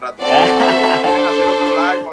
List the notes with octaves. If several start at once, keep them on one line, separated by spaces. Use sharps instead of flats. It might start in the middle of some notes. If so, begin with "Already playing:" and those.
C4 F#4 A4 D5
E5
D4 A4 C5